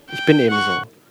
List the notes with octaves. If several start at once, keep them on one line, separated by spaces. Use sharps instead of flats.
G5
F#5 C#6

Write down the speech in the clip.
Ich bin eben so.